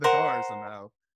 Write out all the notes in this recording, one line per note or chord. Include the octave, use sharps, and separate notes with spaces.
A#4 C5 F#5 A#5